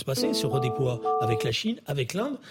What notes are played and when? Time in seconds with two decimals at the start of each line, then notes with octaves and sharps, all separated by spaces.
0.17 B3
0.22 A3 E4
0.49 A4 F#5 D6
0.76 E4
1.04 A4 F#5 D6
1.31 A4